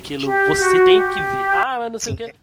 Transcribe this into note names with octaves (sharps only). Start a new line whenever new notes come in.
G4
F#4
G4